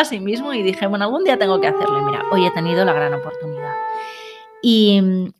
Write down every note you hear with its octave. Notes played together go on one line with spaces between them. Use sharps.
E4
G4
G#4
A#4
B4
A4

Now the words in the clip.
a sí mismo y dije, bueno, algún día tengo que hacerlo. Y mira, hoy he tenido la gran oportunidad. Y mm,